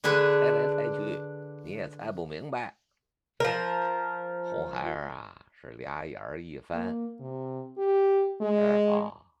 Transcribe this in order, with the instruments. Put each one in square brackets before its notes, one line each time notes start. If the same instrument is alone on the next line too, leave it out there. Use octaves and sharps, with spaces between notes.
[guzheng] D3 D4 G#4 B4
[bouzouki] F3 A#4
[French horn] A#3
C3
G4
G#3